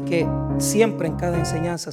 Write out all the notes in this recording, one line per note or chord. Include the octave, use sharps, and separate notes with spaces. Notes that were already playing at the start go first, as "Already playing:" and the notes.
Already playing: C#3
C#2 D#4
C#3
C#3
C#2
F1 F4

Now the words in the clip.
que siempre en cada enseñanza